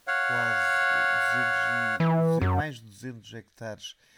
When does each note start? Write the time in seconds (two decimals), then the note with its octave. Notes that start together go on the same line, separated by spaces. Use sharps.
0.07 C#5 F5 F#5
2.00 E3
2.42 F#2